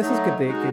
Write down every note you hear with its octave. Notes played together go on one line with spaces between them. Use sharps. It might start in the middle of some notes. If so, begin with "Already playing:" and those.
Already playing: F#3 A3 D#4
G#3 D#4 F#4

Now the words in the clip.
esas que te, que